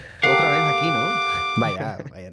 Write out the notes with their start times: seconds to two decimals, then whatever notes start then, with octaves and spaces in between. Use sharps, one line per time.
0.23 G4 A4 A#4 F5 F#5 D6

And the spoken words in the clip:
otra vez aquí, ¿no? Vaya, vaya.